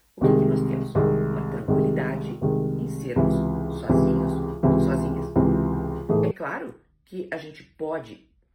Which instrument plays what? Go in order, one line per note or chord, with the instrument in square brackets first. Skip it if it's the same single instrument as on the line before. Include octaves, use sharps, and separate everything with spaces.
[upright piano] C2 C3 D#3 G#3
C2 C3 D#3 G#3
C2 C3 D#3 G#3
C2 C3 D#3 G#3
C#2 C3 E3 C4 E4
C#2 C3 E3 C4 E4
C#2 C3 E3 C4 E4
C#2 C3 E3 C4 E4
A2 E3 A3 D#4 G#4